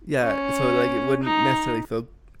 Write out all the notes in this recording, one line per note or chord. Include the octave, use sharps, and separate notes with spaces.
C#4
D#4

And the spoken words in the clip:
Yeah, so like it wouldn't necessarily feel.